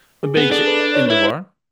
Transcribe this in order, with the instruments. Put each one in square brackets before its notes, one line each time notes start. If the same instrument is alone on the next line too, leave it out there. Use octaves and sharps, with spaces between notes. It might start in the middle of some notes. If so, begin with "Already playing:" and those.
[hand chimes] G#4
[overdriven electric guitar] B3 [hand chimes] G#4
[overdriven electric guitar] D4 [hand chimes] A4
[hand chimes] B4
D5
C#5
[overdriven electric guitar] E4 [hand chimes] B4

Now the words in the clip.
een beetje in de war.